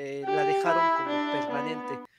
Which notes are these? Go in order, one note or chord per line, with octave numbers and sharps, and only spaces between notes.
G4
E4
D4
B3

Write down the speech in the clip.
la dejaron como permanente,